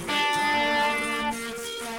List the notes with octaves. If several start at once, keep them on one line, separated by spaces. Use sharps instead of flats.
D4